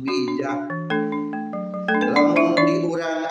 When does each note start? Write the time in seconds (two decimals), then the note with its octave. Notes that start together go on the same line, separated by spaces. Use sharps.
0.08 D4 F#4
0.28 D4
0.49 D4
0.70 E3
0.90 A3 D4 A4
1.12 D4
1.33 A3
1.53 F#3
1.74 F#3
1.88 A3 A4
1.94 D4
2.01 B3 B4
2.16 D4 D5
2.36 D4 E4 E5
2.57 E3 D4 D5